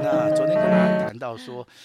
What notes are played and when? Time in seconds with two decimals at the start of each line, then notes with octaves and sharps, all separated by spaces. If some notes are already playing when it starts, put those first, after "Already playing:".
Already playing: C#3 D#5
0.12 D#3
0.55 A3
0.64 F#3
0.72 A3